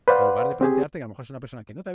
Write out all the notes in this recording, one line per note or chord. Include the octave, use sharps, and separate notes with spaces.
B4 C5 D5 F5 F#5
C4 G4 G#4